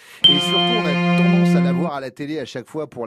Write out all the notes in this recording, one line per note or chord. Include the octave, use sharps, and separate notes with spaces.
F3 F4 G7